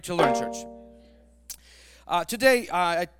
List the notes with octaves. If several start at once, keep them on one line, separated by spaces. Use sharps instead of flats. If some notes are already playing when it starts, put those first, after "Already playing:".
G3 G#3 A#3